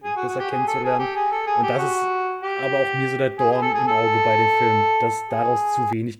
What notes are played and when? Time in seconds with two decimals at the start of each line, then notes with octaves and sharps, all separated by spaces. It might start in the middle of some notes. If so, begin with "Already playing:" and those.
0.03 G#4
0.16 F#4
0.28 F#4
0.39 G4
0.51 G#4
0.67 A4
0.84 G#4
0.99 G4
1.15 G#4
1.31 A4
1.47 G#4
1.63 G4
1.78 F#4
2.43 G4
3.38 G#4
3.51 G#4
3.62 A4
3.74 G#4
3.86 A4
5.30 G#4